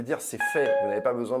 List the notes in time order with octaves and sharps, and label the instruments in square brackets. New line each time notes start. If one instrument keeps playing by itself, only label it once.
[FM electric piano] G#5
[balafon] C#5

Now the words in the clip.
de dire c'est fait. Vous n'avez pas besoin